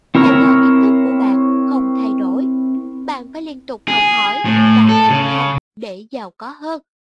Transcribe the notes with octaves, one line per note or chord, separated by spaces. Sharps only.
C4 E4 A#4 C#5 A#5
G#4
A2
A4
C#3